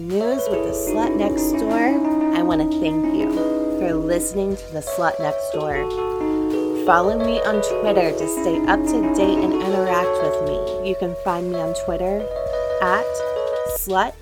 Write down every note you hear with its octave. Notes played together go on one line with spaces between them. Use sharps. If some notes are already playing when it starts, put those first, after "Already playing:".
C#5 E5
C#5
B4
A4
E4 G#4
D#4 F#4
C#4 E4
C#4
D#4
C#4 E4
C#4
D#4
C#4 E4
D#4
D#4
D#4
C#4 E4
E4 G#4
B4 D#5
C#5 E5
C#5 E5
F#4 A4
F#4 A4
F#4 A4
D#4
G#4 B4
A4 C#5
B4 D#5
C#5 E5
B4 D#5
G#4 B4
F#4 A4
E4 G#4
E4 G#4
C#4 E4
D#4
C#4
D#4
C#4 E4
D#4 F#4
E4 G#4
F#4 A4
A4 C#5
A4 C#5
A4 C#5
C#5 E5
C#5 E5
B4 D#5
D#5
C#5 E5
B4 D#5
B4 D#5
B4 D#5
B4 D#5
A4 C#5
B4 D#5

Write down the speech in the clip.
news with the slut next door. I want to thank you for listening to the slut next door. Follow me on Twitter to stay up to date and interact with me. You can find me on Twitter at slut